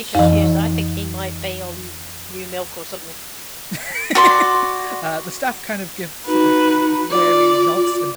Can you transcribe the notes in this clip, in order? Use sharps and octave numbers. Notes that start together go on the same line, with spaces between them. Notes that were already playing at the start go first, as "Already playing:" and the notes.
F2 E3
F#4 D5 C6
D#4 F#4 B4
F4 D5